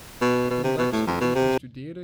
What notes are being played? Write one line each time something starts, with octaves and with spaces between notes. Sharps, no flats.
B2
B2
C3
B2
A2
F2
B2
C3